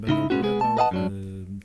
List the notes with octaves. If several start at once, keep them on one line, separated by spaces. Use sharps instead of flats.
A2 C#3 D#4 E4
A#2 G#3 B3 C#4 F4 F#4
G#3 B3 G#4
A3 A5
A#4 B4 D#5 F5 F#5 A5
F#2 F#3 D4